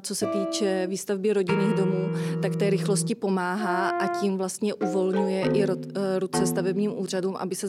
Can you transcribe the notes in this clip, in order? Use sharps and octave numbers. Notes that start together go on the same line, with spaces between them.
E4 D5
E3 F#3 A#4
F4
D#4 G#4 C5 F#5
A4 C5 G#5 A#5
D#3 B3 C4 F#4 A4 C5
E3 B3 F4 A4 F#5 A5